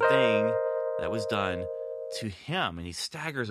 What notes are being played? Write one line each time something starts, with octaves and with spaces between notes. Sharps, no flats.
A#4 C5 D#5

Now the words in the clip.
thing that was done to him and he staggers